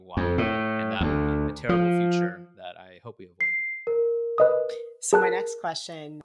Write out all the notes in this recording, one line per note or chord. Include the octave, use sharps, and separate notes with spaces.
F2
A2
D2
F3
C7
A#4
B4 D#5 D#6
G#4 A#4 A5 F#6